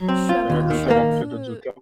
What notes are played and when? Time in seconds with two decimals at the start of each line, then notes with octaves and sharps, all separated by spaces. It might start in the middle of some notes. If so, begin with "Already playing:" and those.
Already playing: F#3
0.09 C4
0.29 F4
0.50 D#2
0.71 D#3
0.90 A#3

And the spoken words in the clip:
Je suis un permet peu, les je suis auteurs de un peu